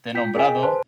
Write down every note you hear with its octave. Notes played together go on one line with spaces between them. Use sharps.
F4 G5 G6 B6
G#4 A#4 D#5 G5 G#5
B4 C5 A5 C6